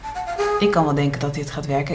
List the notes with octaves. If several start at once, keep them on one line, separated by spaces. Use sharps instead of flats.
A5
F#5
F5
G#4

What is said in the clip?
ik kan wel denken dat dit gaat werken.